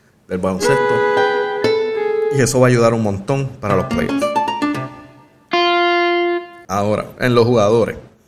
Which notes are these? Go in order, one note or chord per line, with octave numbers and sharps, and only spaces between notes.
G#4 B4
G5
A4
G#4
C3
A#3
C#4
D5
A5
A#5
D4
C3
F4